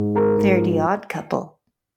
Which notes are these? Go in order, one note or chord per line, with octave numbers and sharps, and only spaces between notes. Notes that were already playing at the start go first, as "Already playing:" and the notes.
Already playing: G#2
G#3 A#4
G#2
F3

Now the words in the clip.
they're the odd couple